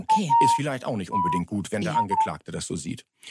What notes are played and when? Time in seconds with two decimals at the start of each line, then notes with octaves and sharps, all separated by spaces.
0.09 A5
0.30 A#5
1.13 B5
1.95 A#5
2.11 A#5
2.16 A5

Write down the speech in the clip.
Okay. Ist vielleicht auch nicht unbedingt gut, wenn ja. der Angeklagte das so sieht.